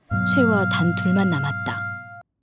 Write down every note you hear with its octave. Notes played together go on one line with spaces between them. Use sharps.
G#2 B2 F#3 F5